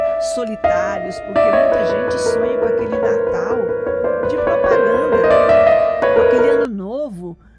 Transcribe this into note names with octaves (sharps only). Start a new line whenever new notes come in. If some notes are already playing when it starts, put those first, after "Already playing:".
Already playing: D5 E5
D#5 F5
D5 E5
C#5 D#5
B4
B4
B4
A#4
B4
A#4
B4
C#5
A#4 C5
B4
A#4
B4
B4 C#5
C5 D5
B4
D5
B4 C#5
C#5
A#4 C5
B4
A#4 C5
D#5
D5 E5
D5 E5
D#5 F5
B4 C#5
A#4
B4
A#4